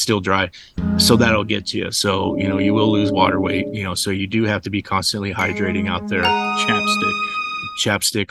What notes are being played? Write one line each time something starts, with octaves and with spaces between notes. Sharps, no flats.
F2 G#3
F2 A2 C#3 G#3 C#4 D4
G#3 C7 C#7
F#5 A#5 D#6 F#6